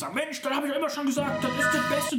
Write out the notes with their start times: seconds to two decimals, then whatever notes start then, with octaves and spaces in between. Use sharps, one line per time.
1.17 G#1 E2 D#5 B5
1.60 D#6 F#6 A6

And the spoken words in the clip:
sagen, Mensch, das habe ich immer schon gesagt, das ist das beste